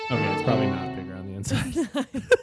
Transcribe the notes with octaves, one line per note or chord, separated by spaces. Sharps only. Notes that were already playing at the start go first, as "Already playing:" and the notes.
Already playing: A4
F#2 D#3 A#3
C2 C3 F#3 C4 F#4